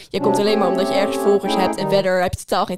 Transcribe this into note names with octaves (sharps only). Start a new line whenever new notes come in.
C3 F#3 C#4 D4
A3 C4 C#4 G4 C#5
A3 C#4 D#4 E4 G#4 G5
D#3 G3 D#4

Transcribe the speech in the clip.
jij komt alleen maar omdat je ergens volgers hebt en verder heb je totaal geen